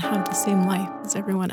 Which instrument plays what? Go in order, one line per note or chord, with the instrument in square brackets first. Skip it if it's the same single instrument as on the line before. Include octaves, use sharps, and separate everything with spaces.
[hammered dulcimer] A2 C#3 D4 [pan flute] G5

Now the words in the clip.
have the same life as everyone